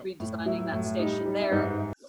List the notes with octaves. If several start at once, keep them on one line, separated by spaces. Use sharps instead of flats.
A2
F#3 E4
A2
G3 D#4
G3
E4
G#2 D#4